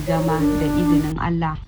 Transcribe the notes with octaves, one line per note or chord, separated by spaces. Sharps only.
C#5
D#4
A#4
D4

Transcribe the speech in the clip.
zama da izinin Allah.